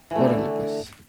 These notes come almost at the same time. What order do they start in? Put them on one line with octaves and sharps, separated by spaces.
E3 A3 D3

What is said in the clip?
Órale, pues.